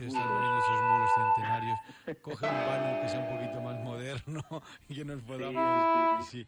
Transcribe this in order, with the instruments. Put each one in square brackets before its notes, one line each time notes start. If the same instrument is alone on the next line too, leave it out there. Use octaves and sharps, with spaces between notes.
[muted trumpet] B4 [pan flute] A5
[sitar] G2 A#2 E5
[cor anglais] E4